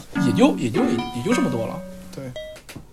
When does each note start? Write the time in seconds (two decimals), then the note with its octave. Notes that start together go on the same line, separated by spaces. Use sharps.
0.15 F#3 A#3 C#4
0.74 A#3 B3 C#4 E4 F4 G#4
0.98 F#5 B5 G7
1.31 F#3 C#5 D#6 G6 C#7
2.36 D#5